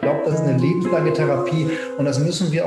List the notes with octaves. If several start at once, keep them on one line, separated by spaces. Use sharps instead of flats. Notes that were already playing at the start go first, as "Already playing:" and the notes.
C4 E4
E3 D#5
F4
C4 G#4 C5
B4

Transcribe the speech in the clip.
glaube, das ist eine lebenslange Therapie und das müssen wir